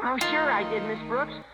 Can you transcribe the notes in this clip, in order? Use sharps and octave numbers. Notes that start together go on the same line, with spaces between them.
D#3 A3 D#4 F4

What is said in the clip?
Oh, sure I did, Miss Brooks.